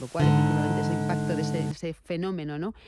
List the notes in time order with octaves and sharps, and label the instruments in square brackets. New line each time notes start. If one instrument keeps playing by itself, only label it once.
[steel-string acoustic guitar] G#2 D3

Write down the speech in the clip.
lo cual efectivamente ese impacto de ese, fenómeno ¿no?